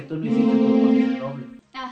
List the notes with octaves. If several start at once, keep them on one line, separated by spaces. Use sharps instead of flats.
A3 A#3 C4